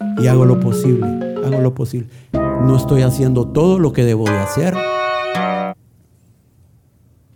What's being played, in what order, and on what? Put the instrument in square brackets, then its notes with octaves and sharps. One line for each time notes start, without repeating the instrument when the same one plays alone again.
[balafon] G#3
A4
F4
F#3
F#3
G#4
F#4
A#3
C5
G#4
D#5
[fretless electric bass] C#2 C3 [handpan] C4 E4 D#5
[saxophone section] D4 [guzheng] G#4 B4 C5
[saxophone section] F#4 [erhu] D#5
[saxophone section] G2 [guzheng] F#3